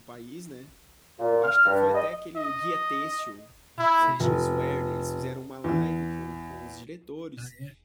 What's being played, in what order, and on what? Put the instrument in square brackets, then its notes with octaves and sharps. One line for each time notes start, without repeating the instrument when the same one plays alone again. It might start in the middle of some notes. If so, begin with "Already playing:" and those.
[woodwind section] A#2
F6
G2
D#5
[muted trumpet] D#5
E4
[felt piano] F1
E2